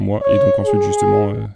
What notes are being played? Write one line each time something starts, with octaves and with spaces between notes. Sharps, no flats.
C#5
G#4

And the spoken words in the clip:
moi, et donc ensuite justement... Euh,